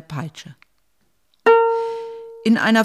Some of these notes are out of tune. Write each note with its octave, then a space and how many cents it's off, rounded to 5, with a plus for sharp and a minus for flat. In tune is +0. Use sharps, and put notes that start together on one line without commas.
A#4 -30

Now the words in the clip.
Peitsche in einer